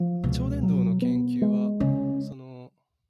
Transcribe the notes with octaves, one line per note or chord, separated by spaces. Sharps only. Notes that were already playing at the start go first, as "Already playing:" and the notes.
Already playing: F3
C#2 B2
F#3
B3
G#3
C#3 C#4